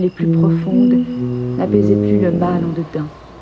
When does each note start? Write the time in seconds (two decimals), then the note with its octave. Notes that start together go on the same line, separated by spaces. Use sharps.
0.19 E3
0.72 B3
1.17 B2
1.66 G#2
2.27 F#1